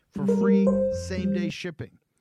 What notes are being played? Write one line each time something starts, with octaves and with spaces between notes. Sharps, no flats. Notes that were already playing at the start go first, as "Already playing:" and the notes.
G3
A#4
G3
G1 C5
F2
G3